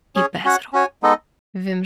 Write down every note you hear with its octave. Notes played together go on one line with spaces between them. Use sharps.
C#4 G#4 C#5
C#4 F#4 C#5 F#5
C#4 F#4 C#5 G#5
G#3 B3 D#4 A4 D#5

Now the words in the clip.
i bezruch. Wiem,